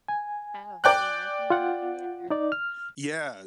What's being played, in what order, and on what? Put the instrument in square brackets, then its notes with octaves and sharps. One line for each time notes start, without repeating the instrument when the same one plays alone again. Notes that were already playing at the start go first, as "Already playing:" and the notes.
[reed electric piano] G#5
[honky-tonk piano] D5 G5 F#6
[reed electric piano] F4 F#5
D#4 D5
F6